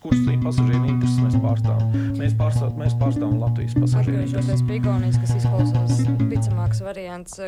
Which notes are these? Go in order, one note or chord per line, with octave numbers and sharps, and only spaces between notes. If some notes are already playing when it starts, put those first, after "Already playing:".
B2 B3
B2
B2
B2
B2
B2
B2
B2
A2 C4
A2
A2
A2
A2 C#4
A2
A2
A2
A#2
A#2
A#2
A#2
C#4
A#2 D4
A#2
A#2
A#2
B2 D4
B2
B2 C#4
B2
B2
B2
B2
B2
A#2
A#2
A#2
A#2
A#2 D4
A#2
A#2 C#4
C4
A#2 C#4
A2 C#4
A2
A2
A2